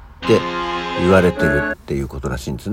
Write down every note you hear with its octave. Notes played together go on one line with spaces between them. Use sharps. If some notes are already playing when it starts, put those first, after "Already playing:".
F2 F3 C4 F4 G#4 C6
C5
A3 D4 C#5 F#6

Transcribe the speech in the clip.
て言われてるっていうことらしいんです。